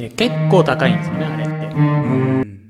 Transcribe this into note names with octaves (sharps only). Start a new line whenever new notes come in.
D#3
F3
D#3
D3
C3